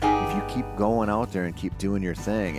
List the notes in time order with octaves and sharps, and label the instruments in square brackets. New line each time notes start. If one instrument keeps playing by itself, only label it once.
[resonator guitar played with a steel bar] B3 D#4 G4 G#4